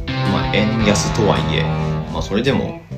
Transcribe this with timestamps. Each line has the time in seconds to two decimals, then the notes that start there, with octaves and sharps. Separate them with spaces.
0.09 C3
0.80 D#2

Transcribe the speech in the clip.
まあ円安とはいえまあそれでも